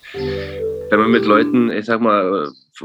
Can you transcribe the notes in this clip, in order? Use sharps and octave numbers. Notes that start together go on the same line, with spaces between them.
E2 D3 G3 B3 G4
B4
D5
B4
A4
B4
B4
A4
B2 A3 G4
E4
D4
E4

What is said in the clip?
wenn man mit Leuten, ich sag mal,